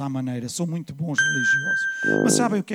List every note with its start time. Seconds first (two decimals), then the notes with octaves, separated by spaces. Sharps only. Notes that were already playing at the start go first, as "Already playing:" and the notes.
1.18 G6
2.05 G#1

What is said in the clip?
à maneira, são muito bons religiosos. Mas sabem o que